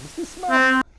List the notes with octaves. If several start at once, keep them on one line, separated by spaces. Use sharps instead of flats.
C4